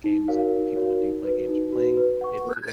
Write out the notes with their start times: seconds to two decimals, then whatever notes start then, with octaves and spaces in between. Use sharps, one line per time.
0.04 D#4
0.28 F#4 A#4 C#5 F5
0.52 D#4
0.76 F#4 A#4 C#5 F5
1.00 D#4
1.25 F#4 B4
1.48 D#4
1.73 F#4 B4
1.97 B4
2.21 F#5 C#6